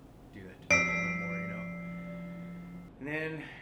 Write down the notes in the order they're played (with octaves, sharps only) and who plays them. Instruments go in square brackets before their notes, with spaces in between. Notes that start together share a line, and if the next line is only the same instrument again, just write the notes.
[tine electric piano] F3 [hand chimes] D5 [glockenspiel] E6 B6 C7 [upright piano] D7